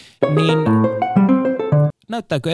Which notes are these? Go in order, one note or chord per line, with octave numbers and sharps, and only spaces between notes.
C#5
G#4
A#4
A2
C5
F#5
G3
C4
C5
A4
D3